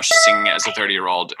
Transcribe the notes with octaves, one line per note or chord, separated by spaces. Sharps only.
E5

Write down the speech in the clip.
she's singing it as a thirty-year-old,